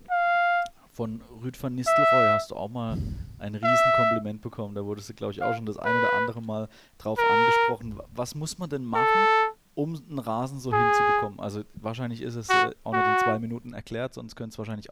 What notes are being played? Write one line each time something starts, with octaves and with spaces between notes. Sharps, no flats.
F5
E5
E5
F5
B4
A#4
A4
G#4
F#4
F#4